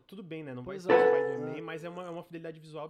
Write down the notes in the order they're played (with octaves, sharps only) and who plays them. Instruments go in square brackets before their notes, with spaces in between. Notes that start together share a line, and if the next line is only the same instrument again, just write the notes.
[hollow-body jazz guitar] A4 B4 F#5 G#5